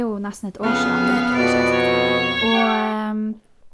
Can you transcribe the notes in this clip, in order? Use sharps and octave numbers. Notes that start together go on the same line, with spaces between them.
F2 C#3 B3 G#4 F5
F2 B2 D5
C#5
G4 F#5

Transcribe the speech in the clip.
er jo nesten et år siden Det er et år siden cirka. Og ehm,